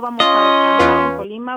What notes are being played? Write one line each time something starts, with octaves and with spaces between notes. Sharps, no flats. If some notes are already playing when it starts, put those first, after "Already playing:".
C#4 F4 D#5 C6
E2 F4 B4